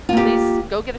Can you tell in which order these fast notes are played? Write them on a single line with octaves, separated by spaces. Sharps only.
F4 A#3 G4